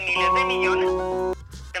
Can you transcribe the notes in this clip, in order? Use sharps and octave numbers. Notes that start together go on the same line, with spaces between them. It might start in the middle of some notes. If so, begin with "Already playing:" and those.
B5
F#3 C#6
F#3
B3
E4 A#5
F#3 A#5
G#5
F#3 F#5
B3 G#5